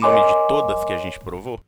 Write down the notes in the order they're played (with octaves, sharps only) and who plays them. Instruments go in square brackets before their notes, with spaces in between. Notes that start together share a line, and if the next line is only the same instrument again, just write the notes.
[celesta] A#4 C#5 D#5 G#5 C6 D6